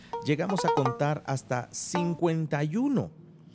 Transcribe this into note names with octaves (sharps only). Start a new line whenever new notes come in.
A#4
G#4
B4
A#4
G#4
A#3
D4